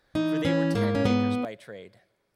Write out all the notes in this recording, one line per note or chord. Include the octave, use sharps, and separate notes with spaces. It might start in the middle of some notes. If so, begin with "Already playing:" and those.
E3 D#4
E3 C#4
G#2 A#3
C#4
G#2 B3